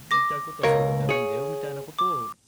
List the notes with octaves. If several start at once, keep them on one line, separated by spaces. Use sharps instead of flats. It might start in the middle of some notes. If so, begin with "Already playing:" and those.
D6 A#6
C#2 A#4 C#5 F5
G#4 C#5
D6